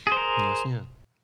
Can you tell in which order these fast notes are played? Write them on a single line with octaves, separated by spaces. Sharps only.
G#4 C5 A#4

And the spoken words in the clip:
No jasně,